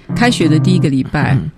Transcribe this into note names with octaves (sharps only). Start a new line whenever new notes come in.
C#3 F3
C3 D#3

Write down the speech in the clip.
开学的第一个礼拜。